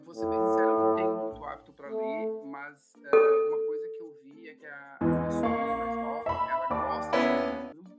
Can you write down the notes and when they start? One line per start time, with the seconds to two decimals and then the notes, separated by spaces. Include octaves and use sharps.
0.15 A2
1.88 A3
3.13 A4
5.01 E2 G#2 E3
5.43 A#3 C#6
6.26 E5 B5
6.70 D#2 D5 D6
7.13 B3 C#4 E4